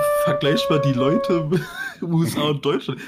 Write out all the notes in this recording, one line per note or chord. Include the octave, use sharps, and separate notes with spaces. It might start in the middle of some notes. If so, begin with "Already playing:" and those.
Already playing: D5
C#5
C#5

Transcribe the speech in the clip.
vergleich mal die Leute im USA und Deutschland.